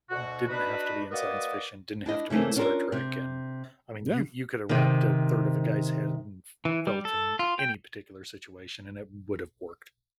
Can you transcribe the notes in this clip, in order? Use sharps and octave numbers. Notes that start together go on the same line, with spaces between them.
D2 B2 F#4
D4 D#4 F#4 B4
A#3 F#4 A#4 B4 D5 D#5
D4 E4 D#5
C#3 E3 A3 A#3 C4
C#4 D4 F4 A4 A#4
C3
C3 D#3
E3
G3
A4
F4
G5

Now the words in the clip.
Didn't have to be in science fiction. Didn't have to be in Star Trek. And I mean, Yeah. you, you could have wrapped a third of a guy's head and felt in any particular situation, and it would have worked.